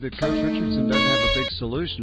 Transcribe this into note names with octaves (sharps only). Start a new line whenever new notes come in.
A3 D#4 D#5
C#5